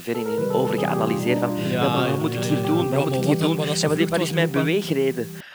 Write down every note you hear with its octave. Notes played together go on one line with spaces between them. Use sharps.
A4
A#4
C3 D#3 G3 B4
A4
A4
C3 E3 G3 G#4
G4
F4
B2 G3 D#4
D4
D#4
F4
A2 E3 G3
C#3 F3 F#4
C3 D#3 F#3 G4
G4
G4
C3 F3
E3 G3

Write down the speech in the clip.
ver in, in over geanalyseren van Ja, ja, maar wat ja, moet ik hier doen? Wat moet ik hier doen? En wat, is mijn beweegreden?